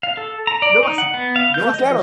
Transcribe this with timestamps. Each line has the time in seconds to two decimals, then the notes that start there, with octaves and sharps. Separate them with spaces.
0.03 F5
0.17 A4
0.47 A#5
0.62 D5
0.83 D#4
0.98 F#5
1.14 B3
1.36 F5
1.54 G6
1.74 D#5